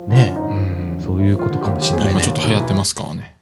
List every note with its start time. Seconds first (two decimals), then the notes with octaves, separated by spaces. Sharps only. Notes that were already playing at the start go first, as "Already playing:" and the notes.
Already playing: F3
0.10 D3 F4
0.25 F#2
0.36 D#4
0.41 G#1
0.57 F3
0.71 D3
0.87 F#2
1.03 G#1
1.18 D#2 E4
1.35 F3 F4
1.50 D3
1.61 G4
1.66 D#2
1.82 D#2 G4
1.93 F3 G#4
2.04 G4
2.12 D3
2.29 D#2
2.44 B1
2.60 E3